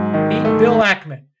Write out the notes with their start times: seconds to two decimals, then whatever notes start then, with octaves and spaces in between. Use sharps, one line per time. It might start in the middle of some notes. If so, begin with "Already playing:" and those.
Already playing: G#2 F#3
0.14 D#3
0.45 A3